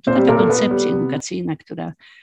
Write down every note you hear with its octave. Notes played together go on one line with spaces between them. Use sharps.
A#2 C4 C5
G3 G4
A#2 A#4
A3 A4
B3 B4
G3
C3